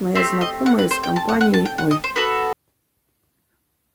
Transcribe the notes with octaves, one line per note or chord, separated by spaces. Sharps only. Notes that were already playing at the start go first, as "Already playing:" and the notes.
A3 C4 G4 C5
D#5
F#5
B4
C5
G5
A5
F#5
F#5
A5
G5
F#5
D#5
C5
B3 F#4 A4 B4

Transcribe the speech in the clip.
Моя знакомая с компанией... Ой.